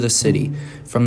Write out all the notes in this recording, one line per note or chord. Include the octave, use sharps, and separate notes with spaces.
A#2 D3